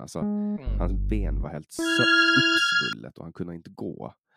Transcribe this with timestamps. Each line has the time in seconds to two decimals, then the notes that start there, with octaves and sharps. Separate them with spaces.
0.22 G#3
0.66 G1
1.79 E4 F6 G#6